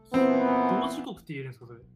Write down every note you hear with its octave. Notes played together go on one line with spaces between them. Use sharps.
A#2 E3 B3 C4